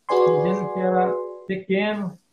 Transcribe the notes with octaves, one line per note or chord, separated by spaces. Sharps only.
F#4 G#4 B4 D5 G#5 C6